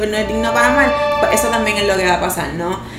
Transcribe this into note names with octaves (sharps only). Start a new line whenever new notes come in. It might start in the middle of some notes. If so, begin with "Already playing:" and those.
D5 A5